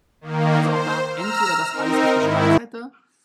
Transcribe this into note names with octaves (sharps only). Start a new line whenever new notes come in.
D#3 A#3
C5
A#5 E6 F6
C4 D#4 A#4
G#2 D#3 E4